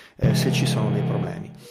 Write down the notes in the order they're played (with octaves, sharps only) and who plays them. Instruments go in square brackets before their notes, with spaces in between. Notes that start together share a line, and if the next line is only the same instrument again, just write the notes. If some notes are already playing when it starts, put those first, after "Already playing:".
[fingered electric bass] C3 E3 G#3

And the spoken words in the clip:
eh, se ci sono dei problemi.